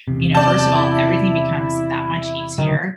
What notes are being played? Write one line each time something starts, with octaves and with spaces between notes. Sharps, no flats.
E2 C3
D5 A5 G6
E4
D3 D#3 F#3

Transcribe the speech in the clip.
you know, first of all, everything becomes that much easier.